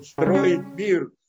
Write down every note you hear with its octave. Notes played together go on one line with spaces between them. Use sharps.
C#3
G3
C#4